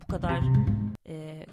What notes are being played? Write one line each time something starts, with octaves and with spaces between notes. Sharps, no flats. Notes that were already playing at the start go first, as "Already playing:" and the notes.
D#3
D#3
C3
C3
G#2
G#2